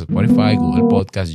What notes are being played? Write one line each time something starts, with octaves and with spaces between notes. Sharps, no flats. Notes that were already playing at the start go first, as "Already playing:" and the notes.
D#3 G3 A#3
B3
A#3